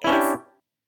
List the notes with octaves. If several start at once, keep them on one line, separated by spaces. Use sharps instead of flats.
C#4 D4 E4 G4